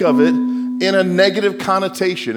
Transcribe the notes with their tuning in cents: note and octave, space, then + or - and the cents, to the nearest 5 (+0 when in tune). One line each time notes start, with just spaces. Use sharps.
B3 +25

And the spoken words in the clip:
of it in a negative connotation.